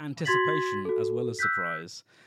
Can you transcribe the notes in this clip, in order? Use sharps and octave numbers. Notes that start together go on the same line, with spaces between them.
F#4 C6 G#6 A6 B6 F#7
F#4 A4
E6 F#6 G6 B6